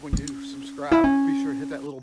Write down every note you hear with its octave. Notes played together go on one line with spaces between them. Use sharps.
C#4
E4
C#4